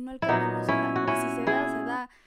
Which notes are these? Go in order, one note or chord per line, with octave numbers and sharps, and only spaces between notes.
E4
A#2 F#3 B3 D#4
C#4 E4
F#4
C#4 E4
E4 G#4